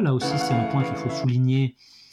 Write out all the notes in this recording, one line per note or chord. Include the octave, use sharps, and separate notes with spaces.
C#3 E3 A3 F#5
F5
F#5
C#3 E3 A3 F5
C#3 E3 A3 F5
C#3 E5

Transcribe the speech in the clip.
Là aussi, c'est un point qu'il faut souligner,